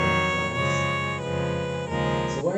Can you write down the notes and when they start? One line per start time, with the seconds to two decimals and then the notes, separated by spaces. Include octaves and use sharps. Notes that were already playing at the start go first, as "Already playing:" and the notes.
Already playing: F2 D#3 F#3 C#5
0.54 F#2 C#3 F3 G#3 C#5
1.20 F2 C#3 F3 G#3 B4
1.88 D#2 C#3 F3 G#3 A#4